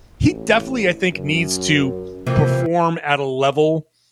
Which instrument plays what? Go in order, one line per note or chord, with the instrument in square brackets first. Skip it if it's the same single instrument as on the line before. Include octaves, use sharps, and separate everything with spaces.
[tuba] A1
F#2
[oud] C3 E3 F3 [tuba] A#3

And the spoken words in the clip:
he definitely, I think, needs to perform at a level